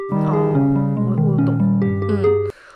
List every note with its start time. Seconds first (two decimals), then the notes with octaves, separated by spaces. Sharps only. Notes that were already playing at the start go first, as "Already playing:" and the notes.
Already playing: G4
0.12 D#3 G3
0.33 G#4
0.55 C#3 C#4
0.76 G3
0.97 B2 G#3
1.18 D#3
1.38 A#2 C#4
1.60 G3
1.81 G2 G4
2.02 G4
2.24 G#4